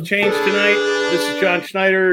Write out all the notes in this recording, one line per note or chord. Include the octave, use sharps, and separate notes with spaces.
D4 G#4 A4 B4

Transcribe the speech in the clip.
mm-hmm. change tonight. This is John Schneider,